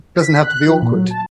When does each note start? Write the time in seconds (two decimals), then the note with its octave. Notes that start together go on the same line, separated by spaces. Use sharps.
0.21 B6
0.41 F#6
0.67 F3
0.82 A#2
0.94 F#3
1.11 A5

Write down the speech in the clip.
doesn't have to be awkward.